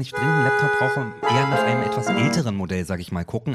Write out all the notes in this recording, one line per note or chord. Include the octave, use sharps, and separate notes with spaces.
G#4 B4
G#4 A4 F5 B5
A3 G#4 C5 F5
G3 A#3 E4 F5